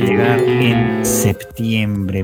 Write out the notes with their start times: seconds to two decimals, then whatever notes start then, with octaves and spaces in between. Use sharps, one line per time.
0.01 G2 G4
0.10 G#4
0.18 G4
0.24 C3
0.36 F#4
0.48 B2
0.64 A#2
0.71 A2 F4
1.05 B3